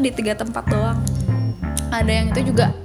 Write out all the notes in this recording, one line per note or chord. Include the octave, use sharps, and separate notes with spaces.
C2 F#2 C3
A2 C4
D2
D#2 F3
G#1 A2 F#3
A2 D3 F#3 A3